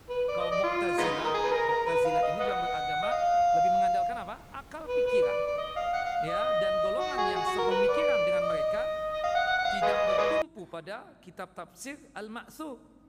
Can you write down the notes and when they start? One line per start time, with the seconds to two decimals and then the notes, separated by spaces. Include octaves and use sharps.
0.10 B4
0.28 D5
0.40 D#5
0.52 D5
0.64 F4
0.98 G#3 B3 D#4
1.24 A#4
1.34 G#4
1.44 B4
1.52 A#4
1.69 A#4
1.86 B4
2.05 F5
2.23 D#5
2.40 B4 D#5 F#5
3.03 D#5
3.11 F5
4.87 B4
5.06 B4
5.22 D5
5.47 D5
5.58 D#5
5.76 F5
5.93 F#5
6.05 F5
6.28 D#5
6.99 F#4
7.18 G#4
7.36 F#4
7.46 F#4
7.58 A#4
7.71 B4
7.89 D5
8.41 D#5
9.12 D#5
9.23 F5
9.35 F#5
9.47 F#5
9.59 F#5
9.65 F5
9.82 G#4 B4 D#5
10.07 D5
10.18 G#4 B4 D#5